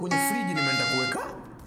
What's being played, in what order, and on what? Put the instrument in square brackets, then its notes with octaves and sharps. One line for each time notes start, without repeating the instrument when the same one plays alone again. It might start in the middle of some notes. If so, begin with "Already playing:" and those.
[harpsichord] C#4
[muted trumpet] F5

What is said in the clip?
kwenye friji nimeenda kuweka